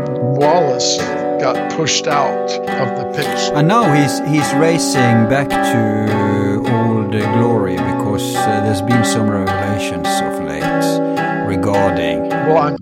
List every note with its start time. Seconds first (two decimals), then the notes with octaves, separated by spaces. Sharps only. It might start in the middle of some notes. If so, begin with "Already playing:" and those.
Already playing: D3 F#3 B3
0.41 D3 F#3 B3
0.99 D3 F#3 B3
1.54 G3 B3 F#4
2.11 G3 B3 F#4
2.67 G3 B3 F#4
3.25 G3 B3 F#4
3.81 G3 C#4 E4 G4
4.37 G3 C#4 E4 G4
4.94 G3 C#4 E4 G4
5.50 G3 C#4 E4 G4
6.07 B2 A3 C#4
6.64 B2 A3 C#4
7.20 B2 A3 C#4
7.77 B2 A3 C#4
8.34 G3 C#4 G4
8.90 G3 C#4 G4
9.47 G3 C#4 G4
10.04 G3 C#4 G4
10.60 E3 G3 C#4
11.17 E3 G3 C#4
11.74 E3 G3 C#4
12.30 E3 G3 C#4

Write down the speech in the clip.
Wallace got pushed out of the picture. And now he's he's racing back to old glory because uh, there's been some revelations of late regarding. Well, I'm